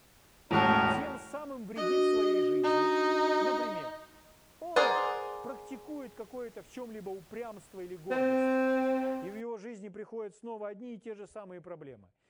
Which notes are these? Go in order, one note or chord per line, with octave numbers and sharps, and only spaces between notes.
E1 A2 C#4 F#4 A#4 A5
D4 F#4 D#5
D#4
G#4 A#4 C5 D5 F#5
C4